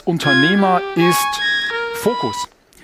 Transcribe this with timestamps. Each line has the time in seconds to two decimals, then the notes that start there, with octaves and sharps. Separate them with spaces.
0.24 F4 G#6
0.55 G4
0.99 G#5 C#6
1.37 G#6 A#6
1.72 A#4
2.05 B5